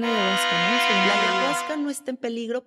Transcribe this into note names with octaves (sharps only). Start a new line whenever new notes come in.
B3 D#4 F4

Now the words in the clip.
la ayahuasca, ¿no? Según la ayahuasca no está en peligro,